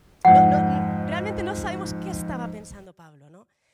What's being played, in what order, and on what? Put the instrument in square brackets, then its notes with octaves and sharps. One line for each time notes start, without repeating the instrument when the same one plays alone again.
[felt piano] F2 G#2 [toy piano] F#5